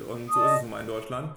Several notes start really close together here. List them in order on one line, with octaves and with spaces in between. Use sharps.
D#6 A5 D5 D#5